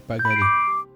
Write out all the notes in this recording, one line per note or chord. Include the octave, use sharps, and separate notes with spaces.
G6
B5
D7
C7
D6